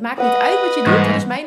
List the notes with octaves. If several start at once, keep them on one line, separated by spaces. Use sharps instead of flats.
B4 D#5 F#5 E6
G#2 E3 G3 A#3